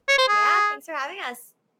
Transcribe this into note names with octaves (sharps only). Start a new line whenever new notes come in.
C#5
C5
G#4